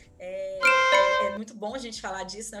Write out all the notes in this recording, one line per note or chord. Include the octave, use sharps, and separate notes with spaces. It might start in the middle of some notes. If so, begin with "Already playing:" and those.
C5 F6 D7 E7
D5 B5 C#7